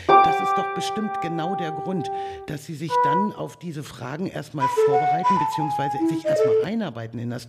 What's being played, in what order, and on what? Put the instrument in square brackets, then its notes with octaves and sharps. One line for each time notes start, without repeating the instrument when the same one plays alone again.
[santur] G4 D6
[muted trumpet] B4
[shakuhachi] B5
A4
F#5
B5
A5
G#5
E4
D#5
A4